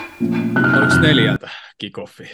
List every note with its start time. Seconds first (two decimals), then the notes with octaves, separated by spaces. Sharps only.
0.20 A#2 F3 A3 C#4
0.55 C3 F#3 A#3 D#4 F#6
0.64 F6
0.73 F#6
0.82 F6
0.91 F2 C3 D#3 F#3 C4 F#6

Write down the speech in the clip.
oliko neljältä kickoffi?